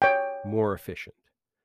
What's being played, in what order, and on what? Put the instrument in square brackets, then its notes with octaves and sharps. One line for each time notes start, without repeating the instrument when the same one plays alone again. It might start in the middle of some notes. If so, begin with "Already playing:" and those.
[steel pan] C#5 G5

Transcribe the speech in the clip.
more efficient,